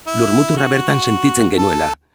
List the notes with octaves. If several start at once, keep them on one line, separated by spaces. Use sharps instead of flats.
E4
F#4
A4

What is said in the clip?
lurmuturra bertan sentitzen genuela,